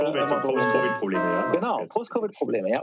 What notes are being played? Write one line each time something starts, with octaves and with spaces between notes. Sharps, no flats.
G2 F#4 D#5
A4 C#5
D#4 C5 E5